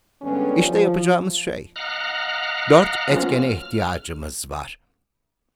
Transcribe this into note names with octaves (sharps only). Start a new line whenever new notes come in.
G2 D3 G#3 B3 C#4
F3
D#5 F5 F#5 A#5 F6 F#6
F3 F#3 A#3 B3 C#4 F4
F6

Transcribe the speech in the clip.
İşte yapacağımız şey. Dört etkene ihtiyacımız var.